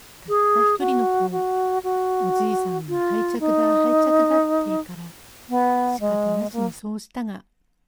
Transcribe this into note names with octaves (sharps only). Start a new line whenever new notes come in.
G#4
F#4
F#4
F#4
F4
D#4
B3
G#3
A#3